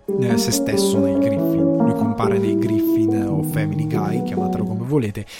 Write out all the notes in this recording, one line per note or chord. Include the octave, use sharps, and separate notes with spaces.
G3
A#3
C#4
G3
C#4
C#4
E3
C#4
A#3
A#3
G3
E4
E4
E4
B3
D#3
D#3
D#3
F#3
B3
F#3
F#3